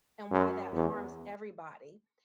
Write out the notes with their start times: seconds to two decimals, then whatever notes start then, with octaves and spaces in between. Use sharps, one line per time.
0.32 F#2
0.73 E2